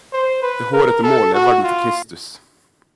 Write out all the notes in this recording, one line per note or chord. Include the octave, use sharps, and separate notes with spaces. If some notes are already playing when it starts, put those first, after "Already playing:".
C5
B4
A#4
A4
F#4
F4